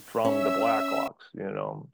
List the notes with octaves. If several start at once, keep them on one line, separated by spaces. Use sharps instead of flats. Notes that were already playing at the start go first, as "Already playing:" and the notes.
C#4 E5 E6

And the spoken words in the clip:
from the Blackhawks, you know.